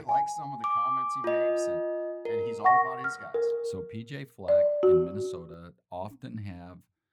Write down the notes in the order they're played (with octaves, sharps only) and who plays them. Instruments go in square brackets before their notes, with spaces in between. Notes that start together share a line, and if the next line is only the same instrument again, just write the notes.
[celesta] G#5
[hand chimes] D6
F4 D#5
A#4
[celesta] F#5 C#6 A#6
[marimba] F6
A#4
D5
F#4